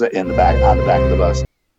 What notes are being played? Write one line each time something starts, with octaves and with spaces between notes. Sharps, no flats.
C2 A#2 C5
C2 C3 D#3 C5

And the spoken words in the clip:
in the back on the back of the bus.